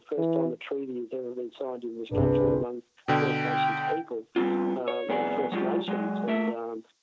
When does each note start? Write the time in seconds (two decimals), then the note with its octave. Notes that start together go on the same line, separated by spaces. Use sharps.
0.18 E3
2.12 G1 C2 C3 D4 G#4 B4
3.08 B2 D3 G5
4.36 G3 B3 C4 F4
4.88 C#5
5.09 C2 F2 B3 G#4 D5
5.52 F#3 G#3 F4 G4
5.88 F#3 G#3
6.28 A3 A#4 E5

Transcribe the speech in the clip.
first time a treaty has ever been signed in this country among First Nations people um, or First Nations. And, um,